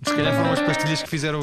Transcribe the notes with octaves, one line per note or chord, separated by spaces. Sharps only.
D4
C#4
C4
D4
D#4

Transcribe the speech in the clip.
Se calhar foram as pastilhas que fizeram.